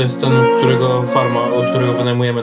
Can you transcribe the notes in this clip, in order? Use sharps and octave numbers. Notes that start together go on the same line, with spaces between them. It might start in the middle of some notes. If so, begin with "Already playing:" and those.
Already playing: F3 A#3 C#4
A#4
C#5
F#3 C#4 D#5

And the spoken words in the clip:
jest ten, od którego farma, od którego wynajmujemy